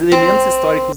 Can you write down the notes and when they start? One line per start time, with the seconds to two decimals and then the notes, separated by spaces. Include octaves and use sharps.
0.12 C4